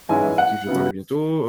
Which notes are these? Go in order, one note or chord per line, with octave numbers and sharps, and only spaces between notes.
G#2 E3 G#3 C#4 E4 G#5
F#5
C#3 F#3 B3 E4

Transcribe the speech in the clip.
avec qui je vais parler bientôt.